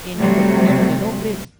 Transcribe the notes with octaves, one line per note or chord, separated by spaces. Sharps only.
C3 F#3 G3 A3